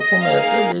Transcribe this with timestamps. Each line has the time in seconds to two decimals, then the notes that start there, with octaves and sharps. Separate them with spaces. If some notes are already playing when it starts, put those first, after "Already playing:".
Already playing: D#5
0.25 A#3 D#4 G#4 F5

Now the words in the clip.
og kometer. De